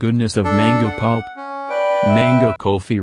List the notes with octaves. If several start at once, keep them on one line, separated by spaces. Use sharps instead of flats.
D4 A4
F#5
C#4
B4 D5 G5
E5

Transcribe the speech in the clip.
goodness of mango pulp. Mango kulfi